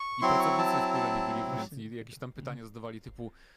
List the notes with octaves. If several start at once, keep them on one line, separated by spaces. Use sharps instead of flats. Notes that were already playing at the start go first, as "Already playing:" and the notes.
Already playing: C#6
F#3 C4 E4 C6
C#6
A5
A5